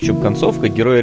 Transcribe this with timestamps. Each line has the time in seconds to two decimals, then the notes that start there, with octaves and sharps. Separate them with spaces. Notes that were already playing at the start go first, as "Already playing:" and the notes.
0.02 C#3 E3 A#3 E4
0.21 F#4